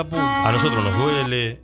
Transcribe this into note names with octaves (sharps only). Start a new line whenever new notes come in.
C#4
A#3
C#4